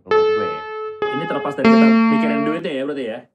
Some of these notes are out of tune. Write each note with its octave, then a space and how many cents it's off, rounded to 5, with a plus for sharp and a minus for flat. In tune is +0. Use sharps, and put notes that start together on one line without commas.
A4 -30
G#4 +20
A3 +40